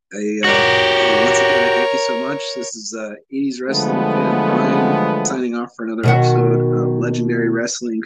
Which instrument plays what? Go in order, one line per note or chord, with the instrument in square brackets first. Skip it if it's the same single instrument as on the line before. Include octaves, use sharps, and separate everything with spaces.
[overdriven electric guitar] F#4 G4 [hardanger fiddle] A#4 C#5
[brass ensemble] D3 F3 F#3 G#3 A3 B3
[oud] B2 D#3 F#4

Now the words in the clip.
I, uh, I once again I thank you so much. This is uh, 80s wrestling fan Brian signing off for another episode of Legendary Wrestling